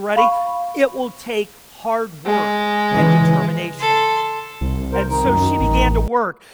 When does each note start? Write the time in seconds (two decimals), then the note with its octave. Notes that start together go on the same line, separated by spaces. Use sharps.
0.16 F5 B5 C#6
2.26 G#3
2.92 C#3 E3
3.79 A4 C6
4.61 C2
4.92 A#4 C5
5.10 D#3 D#4
5.25 F#2
5.60 A1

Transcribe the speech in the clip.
ready? It will take hard work and determination. And so she began to work.